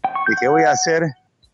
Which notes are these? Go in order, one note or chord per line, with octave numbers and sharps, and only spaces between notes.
G5
C#6
G6
F#5